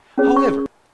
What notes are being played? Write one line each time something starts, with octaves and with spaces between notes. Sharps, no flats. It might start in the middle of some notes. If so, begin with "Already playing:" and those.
C#4 G#4 C#5
C#6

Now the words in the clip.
However,